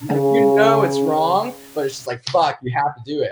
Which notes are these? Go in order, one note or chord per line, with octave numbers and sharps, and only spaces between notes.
C#3